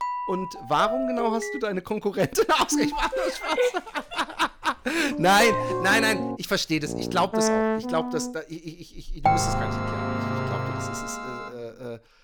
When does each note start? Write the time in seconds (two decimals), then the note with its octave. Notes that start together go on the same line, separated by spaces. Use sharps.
0.01 B5
0.56 G5
0.79 E5
1.19 G#4
1.42 B6
2.71 D4
2.92 A5
3.12 C5
3.36 C7
3.57 B4
5.11 D4
5.40 C5
5.51 A#2
5.70 F#4
5.91 C#4
6.19 A#3
6.85 A#1
7.33 A3
7.84 B3
9.26 G#1 C3 G#3 A#3 F5 G5 E6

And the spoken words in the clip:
Und warum genau hast du deine Konkurrentin ausgemacht? nein, nein, nein, ich verstehe das. Ich glaube das auch. Ich glaube, dass da, ich, ich, ich, du musst es gar nicht erklären. Ich, ich glaube dir das. Es ist äh, äh,